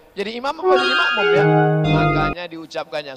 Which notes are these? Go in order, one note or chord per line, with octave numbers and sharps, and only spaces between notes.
F#4
D#6 F6 G6 G#6
G#4 F#5
D#3
G1 F5 D#6